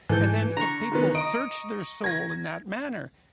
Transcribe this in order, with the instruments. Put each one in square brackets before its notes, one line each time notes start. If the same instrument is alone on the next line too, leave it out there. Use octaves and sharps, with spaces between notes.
[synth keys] G#2 A4 G6 [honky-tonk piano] E3
[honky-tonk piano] D3 [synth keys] A#5 C#6
[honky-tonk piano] D3 D#3 B3
D#5 D7
G#6 A#6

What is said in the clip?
And then if people search their soul in that manner,